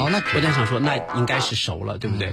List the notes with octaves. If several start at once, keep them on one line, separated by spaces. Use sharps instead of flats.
C4 D4 D#5
C4 E4 G#4 B4 C5 A5
D3 G#3 B3 E4
E2
B2 D3 E3
G1 A2 D#3 E3 F5